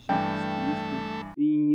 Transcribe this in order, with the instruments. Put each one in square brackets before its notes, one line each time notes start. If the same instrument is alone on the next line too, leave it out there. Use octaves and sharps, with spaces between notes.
[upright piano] G2 E3 [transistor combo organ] A3 [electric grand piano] G5